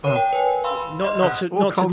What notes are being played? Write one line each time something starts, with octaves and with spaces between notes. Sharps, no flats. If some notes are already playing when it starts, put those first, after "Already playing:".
A#4 C#5
G5
B4 G#5
F5 B5 C6 E6
D#5 C6 F6
F#5 D#6 F6 F#6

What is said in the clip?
Oh, not not yes, to not Concorde.